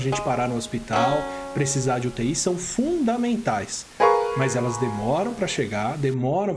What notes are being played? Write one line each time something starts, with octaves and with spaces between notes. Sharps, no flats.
G#3
F#3 C#4
G#4 A#4 B4 F5 A#5 C#6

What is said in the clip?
gente parar no hospital, precisar de UTI, são fundamentais. Mas elas demoram para chegar, demoram